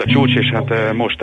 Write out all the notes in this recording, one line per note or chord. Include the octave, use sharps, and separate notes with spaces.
A2 C#3 B3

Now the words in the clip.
a csúcs, és hát most